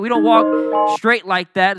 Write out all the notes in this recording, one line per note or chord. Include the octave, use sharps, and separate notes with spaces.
D#4
C5 D#5 C6
A#4
D#5 G#5 C6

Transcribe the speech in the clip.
We don't walk straight like that.